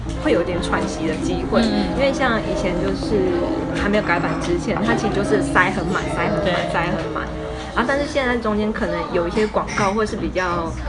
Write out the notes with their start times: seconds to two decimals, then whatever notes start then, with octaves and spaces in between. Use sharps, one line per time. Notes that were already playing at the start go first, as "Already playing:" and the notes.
0.05 A1
0.16 C5
0.29 A2 E3 A4
0.40 C5
0.51 A1 C#4
0.74 A2 D#4
0.78 E3
0.96 C#2 D#4
1.08 C#4
1.20 C3 E3 C4
1.31 F#4
1.42 C#2 G#4
1.54 F#4
1.65 C3 E3 C#4
1.77 E4
1.88 C2 D#5
2.03 C#5
2.11 C3 D#3
2.25 C#5
2.34 C2 D#5
2.46 D#5
2.57 C3 D#3 C5
2.68 D#4
2.79 A1 C#4
2.91 C4
3.02 E3 C#4
3.08 G#2
3.15 C4
3.26 A1 C#4
3.37 C#4
3.48 G#2 E3 C#4
3.60 C4
3.72 E2 C#4
3.95 D#3 C#4
4.11 C4
4.17 E2 C#4
4.28 C4
4.40 D#3 C#4
4.52 C4
4.63 C#2 C4
4.81 D#4
4.85 C#3 E3 C#4
5.08 C#2 C4
5.16 D#4
5.24 C#4
5.31 C#3 E3
5.40 D#4
5.54 F#1
5.66 F#4
5.78 E2 D#3 G#4
5.89 A4
6.00 F#1 D#5
6.10 E5
6.17 D#5
6.23 E2 D#3
6.47 D#2 D#5
6.54 C#5
6.61 D#5
6.69 D#3 C#5
6.92 D#2 C#5
7.03 A4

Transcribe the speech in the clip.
会有点喘息的机会，因为像以前就是还没有改版之前，它其实就是塞很满，塞很满，塞很满。然后，但是现在中间可能有一些广告或是比较，